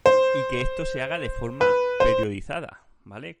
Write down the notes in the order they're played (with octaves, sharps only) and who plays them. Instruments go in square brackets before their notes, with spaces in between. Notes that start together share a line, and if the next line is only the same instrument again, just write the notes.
[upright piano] C5
B4
C5